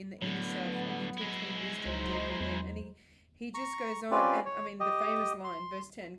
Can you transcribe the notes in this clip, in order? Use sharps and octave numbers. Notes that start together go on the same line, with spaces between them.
A2 D3 F#3 B3
G#3 E4
C#2 F#3 D#4 C5
E2
A#5 C#6
C4 C#4 F4 G4 B4 D5
C#5
G4 D#5
C6